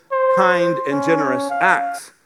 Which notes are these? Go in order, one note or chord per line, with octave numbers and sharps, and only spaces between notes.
C5
C#4
F5